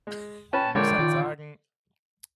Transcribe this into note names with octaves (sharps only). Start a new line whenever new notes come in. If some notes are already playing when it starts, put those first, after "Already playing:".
G#3
C#4 B4 G5 A5
A#1 D3 G#3 A#4 C#5 D5 G5
D#3 F4